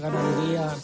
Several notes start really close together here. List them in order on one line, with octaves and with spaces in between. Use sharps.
A#3 G3 B3 D4 A#4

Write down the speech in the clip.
Ganadería,